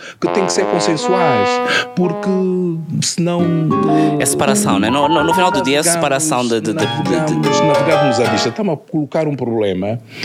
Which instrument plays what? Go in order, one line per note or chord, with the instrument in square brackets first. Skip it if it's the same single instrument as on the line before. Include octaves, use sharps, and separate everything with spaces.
[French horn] F2
G#2
B3
G#3
[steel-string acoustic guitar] D4 F#4 D#5
[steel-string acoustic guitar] G#3 C#4 G4 [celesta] C#6
[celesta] D#4 F5
[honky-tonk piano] G#3
F#2
B5
A5
F6
A#5
F6
[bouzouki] A#2 G#5
E3
G#4 A4 D5
A2 A#3 C#5
G#4 D5 E5 G5
G#3 A#3 E4 F#4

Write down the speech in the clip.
que têm que ser consensuais. Porque senão. É separação, né? no, no, no final do dia é separação de. de, navegamos, de, de... navegávamos à vista. Estamos a colocar um problema.